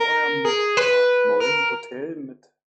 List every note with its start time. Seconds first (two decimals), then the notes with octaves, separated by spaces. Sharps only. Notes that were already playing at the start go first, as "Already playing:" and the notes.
Already playing: A#4
0.45 G#4
0.77 B4
1.40 A#4